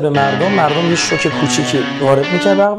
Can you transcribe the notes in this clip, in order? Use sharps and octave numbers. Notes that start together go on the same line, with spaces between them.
G#2
C3
D3
G#2
C#5
B2
C#3
D4